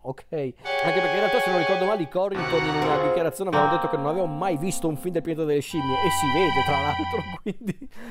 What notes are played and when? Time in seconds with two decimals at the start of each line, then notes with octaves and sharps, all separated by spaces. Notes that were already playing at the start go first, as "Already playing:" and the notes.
0.65 G4 G#4 C#5 F#5 G#5
2.34 D#2 C3 F#4 F#5 A#5 F#6
2.82 C4 F4 G#4
3.53 A#3 C4
5.70 F2 G5 B5